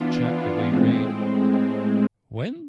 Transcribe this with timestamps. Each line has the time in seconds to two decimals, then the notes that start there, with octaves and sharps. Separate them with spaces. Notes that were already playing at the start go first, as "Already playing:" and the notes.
Already playing: E3 B3 D4 F4
0.67 A2 G#3 C4